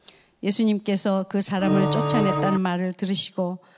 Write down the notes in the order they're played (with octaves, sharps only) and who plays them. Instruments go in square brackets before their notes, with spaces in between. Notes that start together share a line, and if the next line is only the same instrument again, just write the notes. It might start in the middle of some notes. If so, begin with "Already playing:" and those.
[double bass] D3 D#4